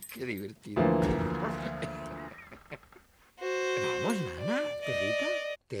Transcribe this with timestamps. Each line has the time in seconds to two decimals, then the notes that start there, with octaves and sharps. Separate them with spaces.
0.76 D2 E3 F3 A#3
3.39 F#4 C5
4.40 D5
4.82 D5 D#5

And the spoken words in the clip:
qué divertido. Vamos, Nana, perrita. Te